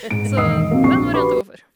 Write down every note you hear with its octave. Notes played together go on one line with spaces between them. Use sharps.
G#2 D7
E1 D#3 D#5 D#6 E6 C7
C3 F#3 A#3 C4
A#1 C#6 C7
F#4 G4 B4 B5 C#6 D6